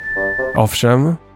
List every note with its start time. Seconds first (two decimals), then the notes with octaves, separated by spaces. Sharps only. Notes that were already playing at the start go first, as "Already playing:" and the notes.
Already playing: A6
0.16 G2
0.39 C3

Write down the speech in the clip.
Owszem,